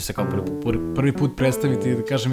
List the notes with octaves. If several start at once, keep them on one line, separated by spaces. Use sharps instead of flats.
F#2 C3
D3
E2 E3
F#3
B3
A3
G2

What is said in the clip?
se kao prvi, prvi put predstaviti, da kažem,